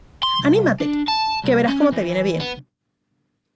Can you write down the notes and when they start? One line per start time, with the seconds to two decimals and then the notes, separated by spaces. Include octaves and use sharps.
0.23 C6
0.44 C2
0.80 D4
1.08 A5
1.44 C2
1.69 C#4
1.93 E3
2.40 B3